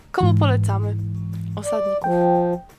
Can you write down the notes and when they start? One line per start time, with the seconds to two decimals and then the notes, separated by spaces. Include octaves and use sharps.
0.21 G#2 E3
1.65 D5
2.04 F3 G5